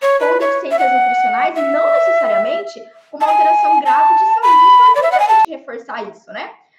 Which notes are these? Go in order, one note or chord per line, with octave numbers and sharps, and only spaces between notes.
C#5
B4
C#5
E5
F#5
E5
A5
G#5
A5
B5
D5
E5
F#5
G#5
A5